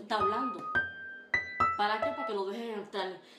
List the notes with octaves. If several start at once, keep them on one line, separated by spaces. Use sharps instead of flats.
D#6
G6
B6
E6
E5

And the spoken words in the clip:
está hablando. ¿Para qué? Para que lo dejes entrar.